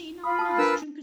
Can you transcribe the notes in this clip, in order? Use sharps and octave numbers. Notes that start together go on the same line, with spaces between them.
F4 B5 D#6
A5 D#6
D4 A#4 B4 E6